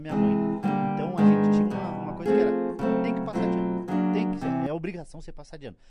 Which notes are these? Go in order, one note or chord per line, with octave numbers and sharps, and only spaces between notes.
C3 E3 G#3
D3 G3 A#3 D4 G4
G#2 D#3 G#3 B3 D4
E2 B2 G3 B3
F3 A3 C4 F4 G#4
C#3 F#3 A3 C4
B2 F#3 A3 C4 F4
C#3 F#3 A#3 D4
C3 E3